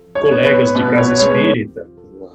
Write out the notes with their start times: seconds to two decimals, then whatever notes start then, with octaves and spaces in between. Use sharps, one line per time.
0.15 C#5
0.31 B3
0.45 B4
0.75 B2 B4
0.98 C#5
1.19 G#3 B3 C#5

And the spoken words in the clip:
colegas de casa espírita.